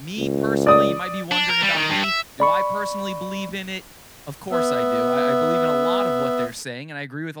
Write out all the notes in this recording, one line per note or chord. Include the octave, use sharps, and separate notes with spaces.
C#2
D5 D#6
D4
A#4
G3
D#3
G2
E5
D5 B5 C#6
B3 E5